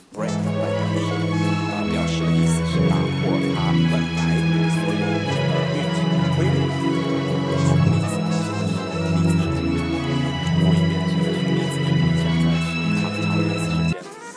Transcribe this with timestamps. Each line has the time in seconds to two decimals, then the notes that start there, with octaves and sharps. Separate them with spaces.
0.13 G#2 E3
0.42 C#5
0.70 B5
0.98 G#2 E3 C#6
1.40 E6
1.83 E2 E3 C#6
2.66 F#2 C#3 E3
3.51 E2 E3 B5
3.78 G#5
4.08 G#5
4.36 G#2 E3
5.19 F#2 C#3 E3 B5
6.04 F#2 C#3 E3
6.88 F#2 C#3 E3 C#6
7.16 B5
7.45 C#6
7.72 G#2 E3 E6
8.57 F#2 E3
9.41 E2 C#3 E3 E6
9.69 C#6
9.98 B5
10.25 F#2 E3 B5
11.10 F#2 C#3 E3
11.94 E2 E3 B5
12.23 C#6
12.50 E6
12.78 G#2 E3
13.62 E2